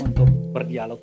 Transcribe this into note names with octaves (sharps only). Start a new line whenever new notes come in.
A#2
C3
E3